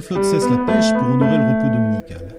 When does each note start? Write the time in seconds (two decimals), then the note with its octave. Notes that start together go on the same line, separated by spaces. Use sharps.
0.15 G3
0.42 B3
0.57 B3
0.68 A3
0.95 B3
1.21 A3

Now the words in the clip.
flotte cesse la pêche pour honorer le repos dominical.